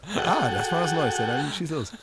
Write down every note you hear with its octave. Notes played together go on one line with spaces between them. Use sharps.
F#4 G#4 A4 F#5 G5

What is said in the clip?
Ah, das war was Neues. Ja, dann schieß los.